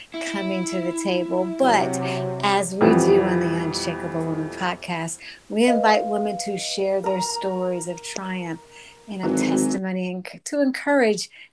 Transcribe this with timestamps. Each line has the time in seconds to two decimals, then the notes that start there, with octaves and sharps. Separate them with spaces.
0.14 E4
1.62 C3 F#3
2.81 F2 B2 E3 G3 B3
5.66 B4 D#5 F5
7.04 A#4 A#5
9.23 G#1 E3 F#3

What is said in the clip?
coming to the table. But as we do on the Unshakable Woman podcast, we invite women to share their stories of triumph and of testimony and to encourage